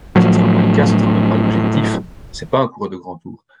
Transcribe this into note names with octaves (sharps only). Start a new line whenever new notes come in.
A2 F3 F#3